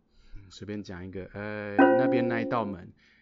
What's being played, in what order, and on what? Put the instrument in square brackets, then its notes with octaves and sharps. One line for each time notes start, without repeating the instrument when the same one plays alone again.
[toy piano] C#4 F4 C5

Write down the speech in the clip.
随便讲一个呃那边那一道门，